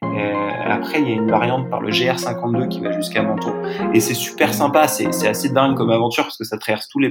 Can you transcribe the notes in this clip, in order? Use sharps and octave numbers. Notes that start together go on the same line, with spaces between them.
A#2 F3 G#3 C#4 C6
C6
G#5
G3 A#3 C#4 F4 A#4
A#4
A#4
F3 A#3 D#4 C5
F3 C4 F4
C#5
F3 G#3 C4 F4
D#5
F3 C4 F4 C#5
A#4
G#4
G4
G3 A#3 F4 G#4
A#2 G#3 C4
C5
F3 C4 D#4 C5
A#4
C3 F3 A#3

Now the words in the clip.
Euh, après, il y a une variante par le GR52 qui va jusqu'à Menton. Et c'est super sympa, c'est, assez dingue comme aventure parce que ça traverse tous les